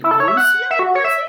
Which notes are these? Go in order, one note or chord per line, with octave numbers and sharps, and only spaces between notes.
E4
A4
C#5
E5
F#5
E5
F#4
C#5
E5